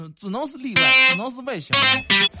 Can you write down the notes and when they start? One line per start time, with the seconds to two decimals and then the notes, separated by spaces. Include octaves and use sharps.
0.77 C4
1.74 C#4
1.83 C4
2.11 G3